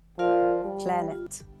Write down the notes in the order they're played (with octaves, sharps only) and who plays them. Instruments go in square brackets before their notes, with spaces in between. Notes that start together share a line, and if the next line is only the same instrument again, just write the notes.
[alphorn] F3 [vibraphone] F4 A#4 D5 F5
[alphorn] G3
[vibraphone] F4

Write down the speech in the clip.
Planet.